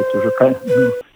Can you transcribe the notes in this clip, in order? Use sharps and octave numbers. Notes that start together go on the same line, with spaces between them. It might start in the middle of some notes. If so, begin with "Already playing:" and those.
Already playing: C5
B4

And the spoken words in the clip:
Это уже ну,